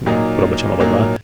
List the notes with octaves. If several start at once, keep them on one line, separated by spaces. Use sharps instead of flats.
A#2 F#3 A#3 D#4
A#2 F#3 A#3 D#4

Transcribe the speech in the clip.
probat ćemo oba dva.